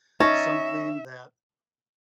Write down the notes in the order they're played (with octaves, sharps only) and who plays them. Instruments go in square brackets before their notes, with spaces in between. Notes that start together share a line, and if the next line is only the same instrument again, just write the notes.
[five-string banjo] C#4 A5 [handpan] D#4 D#5 [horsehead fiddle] E5 [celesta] C#6 A#6